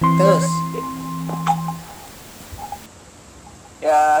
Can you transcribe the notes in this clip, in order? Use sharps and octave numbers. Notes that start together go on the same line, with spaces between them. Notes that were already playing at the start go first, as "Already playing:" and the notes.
E3 C4 C6